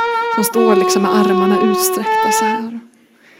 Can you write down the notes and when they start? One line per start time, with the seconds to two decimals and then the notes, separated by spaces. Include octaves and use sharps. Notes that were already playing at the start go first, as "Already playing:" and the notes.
Already playing: A#4
0.56 F#4
1.05 F#4
2.04 A4